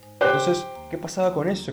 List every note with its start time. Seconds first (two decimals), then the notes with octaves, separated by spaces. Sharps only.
0.21 G4 C5 F#6